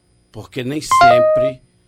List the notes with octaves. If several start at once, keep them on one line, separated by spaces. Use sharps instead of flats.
C6
F5
D#5